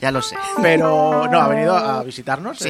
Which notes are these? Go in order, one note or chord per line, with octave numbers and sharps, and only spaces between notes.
A4
G4
D4
C4
B3
A3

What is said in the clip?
ya lo sé. Pero no, ha venido a visitarnos Sí.